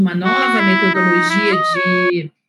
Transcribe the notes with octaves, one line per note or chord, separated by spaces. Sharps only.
F#4
E4
D#4
E4
D#5
C#5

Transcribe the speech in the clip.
uma nova metodologia de